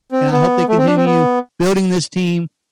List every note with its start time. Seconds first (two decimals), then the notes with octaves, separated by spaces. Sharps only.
0.12 C4
0.31 B3
0.69 A3
0.78 C4
0.87 D4
0.97 C4
1.05 B3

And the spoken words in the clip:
and I hope they continue building this team.